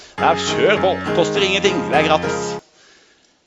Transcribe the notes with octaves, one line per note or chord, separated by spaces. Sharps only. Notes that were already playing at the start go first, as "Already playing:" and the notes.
F#2 G#4
D#3 G#3
F#2
D#3 G#3
F2
C#3 F3 G#3
F2 G#4
C#3 F3 G#3 A#4